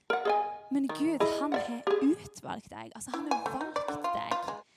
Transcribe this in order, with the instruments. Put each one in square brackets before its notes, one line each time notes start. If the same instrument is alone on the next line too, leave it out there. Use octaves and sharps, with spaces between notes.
[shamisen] A#4 F#5
G#4 D#5 G#5
D#3
E4 G#4 D#5
D5 E5 F#5
G4 G#4
E4
G#5
A3
D#4
D5
D3
F4
F4
G#3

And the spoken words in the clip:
Men Gud, han har utvalgt deg. Altså, han har valgt deg